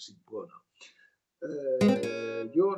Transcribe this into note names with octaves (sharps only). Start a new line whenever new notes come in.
G#3
C4
D4
C#4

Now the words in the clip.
simplona. Eh, yo